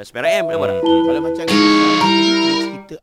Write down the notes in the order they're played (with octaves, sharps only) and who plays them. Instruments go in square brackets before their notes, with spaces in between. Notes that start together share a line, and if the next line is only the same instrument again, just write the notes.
[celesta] E5
[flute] B4
[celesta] E4 A5 G7
[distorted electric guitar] F2 C#5 [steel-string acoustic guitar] G#3 C#4 D#4
[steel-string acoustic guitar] G3 [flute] E4 [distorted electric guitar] A#4 [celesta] A#5